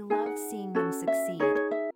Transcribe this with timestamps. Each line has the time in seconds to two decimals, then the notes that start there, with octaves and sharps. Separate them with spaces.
0.10 D#4 G#4 G#5
0.26 F#5
0.75 C#4 F#4 A4
1.07 E5
1.40 D#4 G#4 C#5
1.55 C#5
1.71 E5